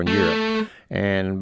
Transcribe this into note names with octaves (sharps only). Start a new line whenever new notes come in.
A3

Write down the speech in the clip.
in Europe, and